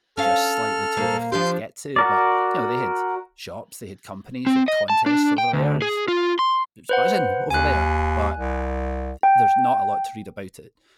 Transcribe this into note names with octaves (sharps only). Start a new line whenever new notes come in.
C#4 A4 F5 F6
A#2 A#3
F3 D4 G4 C6 G6
F#4 A#4 D5
C4
D#5
A5
D4
G5
D2
G#4
F4
C6
B4 C5 F#5
D#2 G#5 F#6
C2
G5